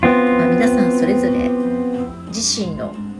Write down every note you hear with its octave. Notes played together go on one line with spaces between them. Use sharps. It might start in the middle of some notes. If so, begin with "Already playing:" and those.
B3 C4 F4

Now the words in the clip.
まあ、皆さんそれぞれ自身の